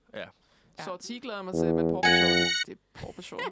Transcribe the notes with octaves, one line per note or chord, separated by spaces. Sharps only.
E2
F2 F#5 G#5 F#6 A#6 C#7